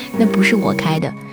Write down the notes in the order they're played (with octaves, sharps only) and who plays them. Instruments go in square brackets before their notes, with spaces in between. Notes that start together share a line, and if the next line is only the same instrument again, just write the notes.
[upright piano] G2 [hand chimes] E4 G4 A#4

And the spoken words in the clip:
：“那不是我开的，